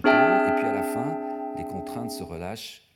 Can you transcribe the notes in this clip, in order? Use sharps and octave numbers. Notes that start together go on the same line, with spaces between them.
C4 D4 G#4 E5 G5 A5